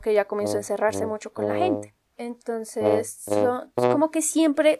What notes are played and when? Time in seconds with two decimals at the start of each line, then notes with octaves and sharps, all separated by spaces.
0.41 G#2
0.90 G2
1.37 G#2
2.81 G#2
3.29 G#2
3.77 B2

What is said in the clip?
que ella comenzó a encerrarse mucho con la gente. Entonces, son- como que siempre,